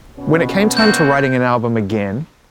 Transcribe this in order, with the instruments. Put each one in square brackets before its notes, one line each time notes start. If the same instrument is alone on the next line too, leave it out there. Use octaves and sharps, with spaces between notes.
[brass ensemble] B2 C#4
[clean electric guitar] A#3 C4 F#4 [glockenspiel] G6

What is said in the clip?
when it came time to writing an album again,